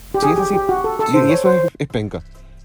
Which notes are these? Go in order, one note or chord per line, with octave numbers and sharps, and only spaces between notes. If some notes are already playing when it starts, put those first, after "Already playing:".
G4
G#4
G4
G4
F#4
A4
A4
C5
C#5
C5